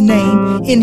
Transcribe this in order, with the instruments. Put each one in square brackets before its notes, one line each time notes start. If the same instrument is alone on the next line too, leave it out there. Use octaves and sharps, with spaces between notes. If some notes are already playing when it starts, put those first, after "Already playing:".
Already playing: [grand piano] C4
[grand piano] A2 [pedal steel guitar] G3
[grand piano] C4
G#3
F3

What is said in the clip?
name in